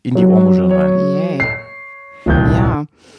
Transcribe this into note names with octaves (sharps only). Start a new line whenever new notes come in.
F#3 F#4
C#5
C7
D#1 C2 G6